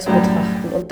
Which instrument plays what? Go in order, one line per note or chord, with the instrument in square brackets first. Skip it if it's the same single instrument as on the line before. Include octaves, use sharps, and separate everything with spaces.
[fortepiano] F#2 A2 G3